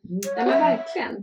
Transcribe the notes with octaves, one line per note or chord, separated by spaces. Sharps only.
C#5
F#5
E5